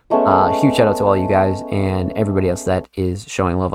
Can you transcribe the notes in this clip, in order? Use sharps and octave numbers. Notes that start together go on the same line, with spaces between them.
G#3 A3 B3 C#4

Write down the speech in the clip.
Uh, huge shout out to all you guys and everybody else that is showing love